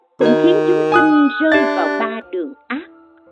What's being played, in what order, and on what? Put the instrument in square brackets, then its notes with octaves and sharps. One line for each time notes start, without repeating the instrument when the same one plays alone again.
[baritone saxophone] D#3 [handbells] F#4 D#5
[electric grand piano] G#5 D#6 F#6
[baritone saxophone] D4 [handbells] G4 E5 [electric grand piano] A6